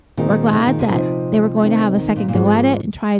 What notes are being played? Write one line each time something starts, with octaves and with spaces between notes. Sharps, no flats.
A#2 D#3 G#3 C4 D#4
C3
D#3
C3
F3 C4 D#4
D#3 C4 D#4
D#3
A#2
A#2
G#2 F3 G#3 C4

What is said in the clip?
were glad that they were going to have a second go at it and try